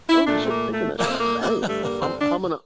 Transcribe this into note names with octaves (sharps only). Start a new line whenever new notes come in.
E4
A#2 A3 D4
C4
A#3
A3
A#2 A3 A#3
C4
A#3
A#3
G2 D3 G3 A3
A#3
C4
D4